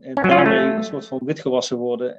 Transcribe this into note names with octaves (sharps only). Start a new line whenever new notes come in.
C#4
F#3
F4
C#4
A3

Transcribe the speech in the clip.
En daarmee een soort van witgewassen worden.